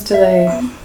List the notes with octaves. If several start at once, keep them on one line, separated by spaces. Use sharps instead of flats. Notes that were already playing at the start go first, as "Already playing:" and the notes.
E5